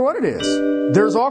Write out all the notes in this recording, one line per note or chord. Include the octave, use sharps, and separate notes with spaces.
D4 G4 B4 D5 D#5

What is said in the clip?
what it is. There's all